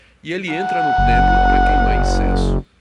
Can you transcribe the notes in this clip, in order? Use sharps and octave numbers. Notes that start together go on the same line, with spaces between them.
F#5
F#1